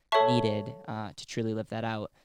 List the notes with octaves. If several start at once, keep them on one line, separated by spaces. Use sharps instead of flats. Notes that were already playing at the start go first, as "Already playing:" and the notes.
A4 C#5 E5 A5 C#6